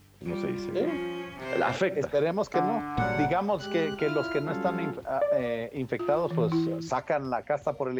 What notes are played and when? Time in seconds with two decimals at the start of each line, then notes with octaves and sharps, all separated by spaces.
0.25 G3 F4
0.82 F3 C#4
1.38 C3 G4 C5
2.54 D3
2.97 G#1 A#2 F#3 G3 A#3 F#5
3.60 G#3 G4 F#6
3.98 E4 F4 F6
4.43 F#3 G3 C#4 F4 A4 F5
5.21 D5
5.99 F4
6.30 E3
6.52 E4